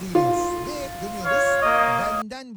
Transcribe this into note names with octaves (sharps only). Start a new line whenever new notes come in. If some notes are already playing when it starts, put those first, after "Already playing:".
F4
C#5 F5
A#3 D#5